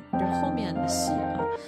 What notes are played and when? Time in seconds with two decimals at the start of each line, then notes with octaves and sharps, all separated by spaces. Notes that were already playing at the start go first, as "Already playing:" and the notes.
0.13 F2 G5
0.22 A5
0.32 G5
0.44 D#3
0.75 F2 F5
0.86 D#5
0.92 F5
1.07 D#3 G5
1.23 G5
1.39 A#4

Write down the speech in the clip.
这后面的戏啊，